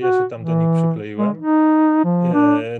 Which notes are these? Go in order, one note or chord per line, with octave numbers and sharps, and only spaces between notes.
F#4
E3
G#3
D#4
F3
D4